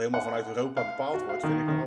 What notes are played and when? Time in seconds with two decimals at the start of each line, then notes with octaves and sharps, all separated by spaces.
0.14 F#5
0.77 F5
1.14 F#4
1.29 F5
1.43 D#3
1.68 D#3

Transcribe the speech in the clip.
helemaal vanuit Europa bepaald wordt, vind ik nog wel